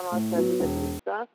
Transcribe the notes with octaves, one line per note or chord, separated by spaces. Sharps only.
A2
F#3 B3
E1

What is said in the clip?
a nossa vida cristã